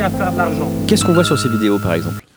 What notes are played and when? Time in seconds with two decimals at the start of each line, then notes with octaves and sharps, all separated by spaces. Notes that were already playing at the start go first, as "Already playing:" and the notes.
Already playing: G2 E3 A3 C4
0.14 C4
0.37 A3
0.57 E3
0.79 G2
1.01 G#2 E6
1.15 F6
1.23 G#3 E6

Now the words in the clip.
à faire de l'argent. Qu'est-ce qu'on voit sur ces vidéos par exemple?